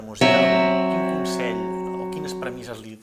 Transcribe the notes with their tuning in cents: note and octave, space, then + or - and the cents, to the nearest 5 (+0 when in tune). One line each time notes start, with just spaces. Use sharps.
F#3 +0 C4 +25 E5 -5